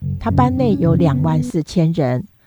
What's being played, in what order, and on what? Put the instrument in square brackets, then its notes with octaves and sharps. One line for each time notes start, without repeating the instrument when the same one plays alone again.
[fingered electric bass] F#1
F#2 C#3 C#4
F#1 D4
C#4
F#2 C#3 D4
C#4
F#1 B3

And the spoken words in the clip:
他班内有两万四千人。